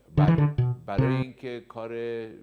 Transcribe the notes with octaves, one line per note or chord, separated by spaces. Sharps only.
D3
E3
D3
B2
C3